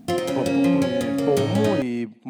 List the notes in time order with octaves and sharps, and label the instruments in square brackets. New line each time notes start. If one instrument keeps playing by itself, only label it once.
[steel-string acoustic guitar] C4 F4
D#4
C#3 C#4
A#3
F3
C#4
C#3
A#3
A2 D#4
C#4
D#4